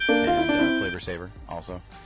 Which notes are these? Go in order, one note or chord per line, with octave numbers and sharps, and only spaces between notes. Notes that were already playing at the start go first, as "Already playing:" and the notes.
Already playing: G6 D7 G7
A#3 D4
F4
E4
D4
C4 E4